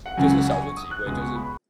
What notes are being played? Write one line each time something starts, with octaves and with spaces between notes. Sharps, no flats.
F#5
C#2 C#3 F#3 G#5
F#5
G#5
C#6
D#6
F#6
C#2 B2 G#3 D#6
C#6
B5